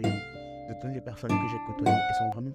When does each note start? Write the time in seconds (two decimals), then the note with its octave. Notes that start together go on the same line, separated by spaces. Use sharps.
0.04 F5
1.29 D4
1.86 F#5